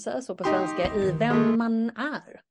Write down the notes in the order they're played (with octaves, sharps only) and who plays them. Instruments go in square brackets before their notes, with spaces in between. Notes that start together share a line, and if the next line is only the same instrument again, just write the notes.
[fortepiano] D#4 G4 C6
[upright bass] E4
D#3
[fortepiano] G#3 A3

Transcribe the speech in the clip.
säga så på svenska i vem man är.